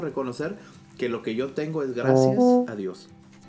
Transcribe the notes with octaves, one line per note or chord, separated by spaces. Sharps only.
C3
B3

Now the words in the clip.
reconocer que lo que yo tengo es gracias a Dios.